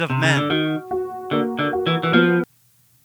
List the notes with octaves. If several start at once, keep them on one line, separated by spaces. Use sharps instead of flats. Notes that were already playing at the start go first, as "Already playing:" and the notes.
C3
C#3
D3
D#3 F#4
F#4
D3 A#3
D3
F#4
E3
E3
F3 B3